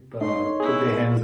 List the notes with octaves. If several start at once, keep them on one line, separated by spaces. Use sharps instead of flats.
A3 D#4 C#5 C6
B3 E4 G#4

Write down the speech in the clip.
uh, put their hands